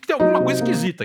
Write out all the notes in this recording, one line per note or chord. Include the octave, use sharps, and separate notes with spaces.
F#3 D#4
C3
A#3